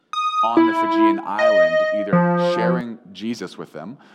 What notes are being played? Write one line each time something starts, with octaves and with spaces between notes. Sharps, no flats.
D#6
E4
D#5
F3